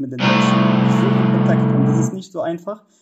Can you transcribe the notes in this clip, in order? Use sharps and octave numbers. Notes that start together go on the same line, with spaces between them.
C2 A2